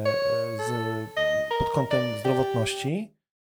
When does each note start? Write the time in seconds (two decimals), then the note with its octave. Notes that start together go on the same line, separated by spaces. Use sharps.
0.06 C#5
0.59 A4
1.17 D#5
1.51 A#4
1.91 D5
2.25 G4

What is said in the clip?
e, z, pod kątem zdrowotności